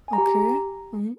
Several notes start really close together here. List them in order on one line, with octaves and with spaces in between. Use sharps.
G#5 A#5 G4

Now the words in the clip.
Okay. Mhm.